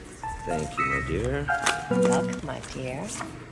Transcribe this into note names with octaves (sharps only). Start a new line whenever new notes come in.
A5
F5
D#6 E6 A#6 B6 C#7
C2
F5 F#5 G#5 F6 G6
A#2 F#3 B3 B4 F6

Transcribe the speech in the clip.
Thank you, my dear. Welcome, my dear.